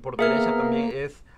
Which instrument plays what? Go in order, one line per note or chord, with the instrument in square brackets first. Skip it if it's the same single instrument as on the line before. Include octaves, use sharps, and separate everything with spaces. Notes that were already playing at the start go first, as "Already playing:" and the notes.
[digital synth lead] A#3 [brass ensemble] B3 A#4 [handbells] G#4 E5 F6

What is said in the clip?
por derecha también es